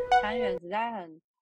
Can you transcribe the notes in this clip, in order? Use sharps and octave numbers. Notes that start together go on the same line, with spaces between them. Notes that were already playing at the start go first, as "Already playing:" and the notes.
Already playing: B4
F#5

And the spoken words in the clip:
参选实在很